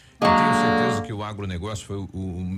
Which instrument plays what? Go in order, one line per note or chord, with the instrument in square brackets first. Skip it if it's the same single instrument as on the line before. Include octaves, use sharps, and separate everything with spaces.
[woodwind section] D3 A#3 [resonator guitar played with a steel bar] F#3 G#3